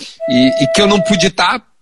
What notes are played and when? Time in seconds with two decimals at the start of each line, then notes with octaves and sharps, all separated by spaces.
0.21 E5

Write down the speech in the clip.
e, e que eu não pude estar, tá